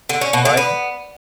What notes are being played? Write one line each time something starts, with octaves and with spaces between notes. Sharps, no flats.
D3
C#4
B2
D3
B3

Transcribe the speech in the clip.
Right?